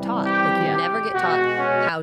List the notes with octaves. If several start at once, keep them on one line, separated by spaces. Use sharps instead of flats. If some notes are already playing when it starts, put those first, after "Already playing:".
Already playing: C3 E3 G3
G4
G4
B2 G#3 F#4
C#4